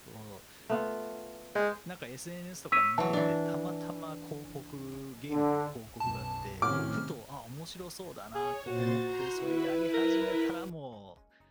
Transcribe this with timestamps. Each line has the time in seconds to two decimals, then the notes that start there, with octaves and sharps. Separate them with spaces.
0.70 A3 B3 F4
1.55 G#3 G5
2.72 C#5 E6 B6 D#7
2.98 E3 F#3 A5
3.13 E3 D4
5.30 D3
6.00 B1 F#2 A5
6.62 A2 C3 D#3 C#4 D6 F6
8.35 G#4 C#5
8.67 A#2 F#4 C5 A6
9.02 A#5 C6 G6
9.32 E4 B4
9.94 A#4